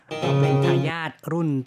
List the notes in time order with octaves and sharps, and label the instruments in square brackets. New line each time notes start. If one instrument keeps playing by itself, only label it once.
[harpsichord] D#3
[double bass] C#3 [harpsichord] F3
[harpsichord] D#3
F3